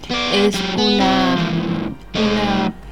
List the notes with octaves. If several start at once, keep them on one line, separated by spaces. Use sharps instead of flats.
B3 D5
F#3 G4
B3
C4 E4
C#2 E3
A3 D#4